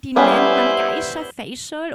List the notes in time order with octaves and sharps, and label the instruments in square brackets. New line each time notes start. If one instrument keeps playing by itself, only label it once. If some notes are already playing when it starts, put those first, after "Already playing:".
[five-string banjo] G3 B3 C#4 [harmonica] E4 B4 C5